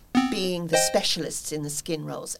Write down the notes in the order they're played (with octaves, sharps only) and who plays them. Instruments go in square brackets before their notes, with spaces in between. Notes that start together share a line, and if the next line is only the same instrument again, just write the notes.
[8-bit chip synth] B3 C4
C5 D#5 G5